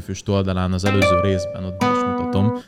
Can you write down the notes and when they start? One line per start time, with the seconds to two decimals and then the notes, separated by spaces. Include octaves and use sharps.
0.86 C4
1.02 D5
1.81 B3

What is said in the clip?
füst oldalán az előző részben ott be is mutatom,